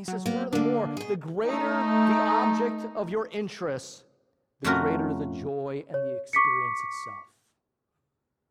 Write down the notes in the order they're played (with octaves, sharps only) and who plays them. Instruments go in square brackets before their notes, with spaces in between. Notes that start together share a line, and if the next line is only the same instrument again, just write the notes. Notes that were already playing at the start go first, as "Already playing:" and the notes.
[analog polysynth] F#3
[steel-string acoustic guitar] A#3 B3
[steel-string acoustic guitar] D3 A#3 [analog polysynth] D4
[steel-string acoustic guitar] B2 G#4
[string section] A3 D#4
[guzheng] F2 A3 C#4 F4 F#4 A#4
[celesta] C#5
C#6 D6 B6 C#7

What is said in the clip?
he says, furthermore, the greater the object of your interest, the greater the joy and the experience itself.